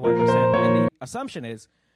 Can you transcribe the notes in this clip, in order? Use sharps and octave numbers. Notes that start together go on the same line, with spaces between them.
A#2 F3 A#3 A#4
A#4
C5
A#2 F3 A#3 C#5